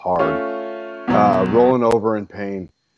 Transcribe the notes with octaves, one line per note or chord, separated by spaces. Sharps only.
A3 C#4 F4
E2 B2 F#3